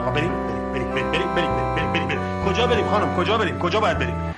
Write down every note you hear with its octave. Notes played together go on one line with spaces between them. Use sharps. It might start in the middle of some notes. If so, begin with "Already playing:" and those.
Already playing: B1 B2 F#4 B4 D5
C2 C3
E4 G4 C5 E5 G5
B1 B2
F#2
F#2 F#4 B4 D5 F#5
E2
F#2
D4 A4 E5
E2